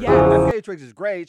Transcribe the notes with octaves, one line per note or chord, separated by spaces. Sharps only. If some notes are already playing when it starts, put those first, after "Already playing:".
E2 C#3 F3 F#4